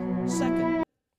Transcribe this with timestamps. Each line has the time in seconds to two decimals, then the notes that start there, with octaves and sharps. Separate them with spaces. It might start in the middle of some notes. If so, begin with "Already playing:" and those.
Already playing: B2 F#3
0.31 E4